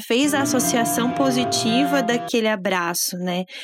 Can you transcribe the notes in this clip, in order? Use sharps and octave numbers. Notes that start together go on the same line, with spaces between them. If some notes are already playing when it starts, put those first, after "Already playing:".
G3 D4
A#2
E4
C#3
F4
F3
E4
D3 F4
E3
F3
E3 F4
C#3 G4
C#3 F4
A2 E4
A#2
F3 F4
E3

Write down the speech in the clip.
fez a associação positiva daquele abraço, né?